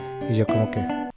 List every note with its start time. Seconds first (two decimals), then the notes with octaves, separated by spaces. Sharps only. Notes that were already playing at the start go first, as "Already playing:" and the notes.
Already playing: C3
0.21 D4
0.48 B3 E4
0.76 B3
0.90 D4